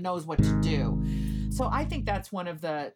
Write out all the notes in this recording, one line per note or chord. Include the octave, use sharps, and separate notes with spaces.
G#1 G#2 C3 D#3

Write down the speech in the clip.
knows what to do so I think that's one of the